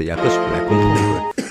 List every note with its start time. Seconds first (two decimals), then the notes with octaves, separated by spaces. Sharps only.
0.16 F3 A3 E4 F4 D#5
0.69 G#2 G#4 D#5 A#5